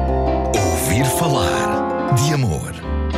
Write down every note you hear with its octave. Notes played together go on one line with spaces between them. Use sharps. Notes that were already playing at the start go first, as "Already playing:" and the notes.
Already playing: F3 A#3 F4
C3
D#3
C3
F#3
C3
F3
F4
C4
G#3
C#4
C5
F4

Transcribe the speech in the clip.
Ouvir falar de amor.